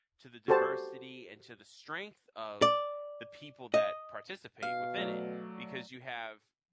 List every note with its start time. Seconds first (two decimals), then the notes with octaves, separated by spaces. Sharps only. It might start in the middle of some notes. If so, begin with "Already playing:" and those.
0.48 F#4 G4 A4 C5 A5
2.62 D5
3.74 D#5
4.63 B2 F5
4.98 F#3 A3 D5